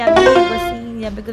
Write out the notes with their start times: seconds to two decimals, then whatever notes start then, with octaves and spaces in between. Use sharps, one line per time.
0.07 E4
0.16 F#4
0.26 C5
0.35 F4